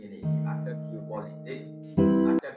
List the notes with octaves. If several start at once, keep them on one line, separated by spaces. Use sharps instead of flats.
D#3 A3 D#4
G3 C4 E4 B4